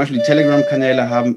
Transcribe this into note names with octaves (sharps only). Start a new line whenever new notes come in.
D5
E5
D5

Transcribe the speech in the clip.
Beispiel die Telegram-Kanäle haben